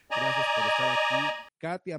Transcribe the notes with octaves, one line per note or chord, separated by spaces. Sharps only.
D5 D#5 G#5 A#5